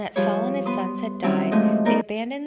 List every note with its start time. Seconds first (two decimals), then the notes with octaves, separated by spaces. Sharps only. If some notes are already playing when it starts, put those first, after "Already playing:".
0.16 F3 G3 G#4 B4 C#5
0.65 B3 B4 C6 D#6
1.23 F#3 G3 C4 C#4 E4
1.52 E3 F3 G#3 A3 D#5
1.85 A3 B3 D#4 A#4 B4 D5